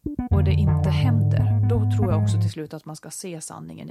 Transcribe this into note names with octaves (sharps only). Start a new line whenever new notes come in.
D4
B3
F2 D3 A#3
D3
F2 D3 D#3
D3
G#2
G#2 B3
A#3
B3
G#2
A#3
G#2 G#3
F#3
F3